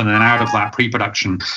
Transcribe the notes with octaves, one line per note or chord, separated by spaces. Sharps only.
D6
A#5
G#5
G#5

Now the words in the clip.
And then out of that pre-production